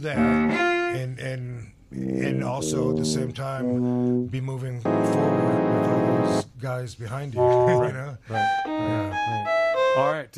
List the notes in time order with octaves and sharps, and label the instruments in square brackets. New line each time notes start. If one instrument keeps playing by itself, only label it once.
[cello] D#2
F4
[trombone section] C2
D#2
B2
[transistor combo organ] A2 E3 F#3 C4 D#4 G#4
[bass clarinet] B2
[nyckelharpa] G5
D#4
G#5
E5
C5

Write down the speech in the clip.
that, and and and also at the same time be moving forward with all those guys behind you. you Right, know, right, right, Yeah. right. All right,